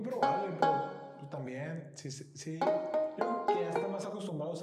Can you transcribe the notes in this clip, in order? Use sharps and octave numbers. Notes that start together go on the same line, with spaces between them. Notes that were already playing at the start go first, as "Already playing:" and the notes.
C#4
C#4
C#4
D#4
D#4
F4
G#4
A#4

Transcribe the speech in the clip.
probable, pero tú también. Sí, sí. Yo creo que ya están más acostumbrados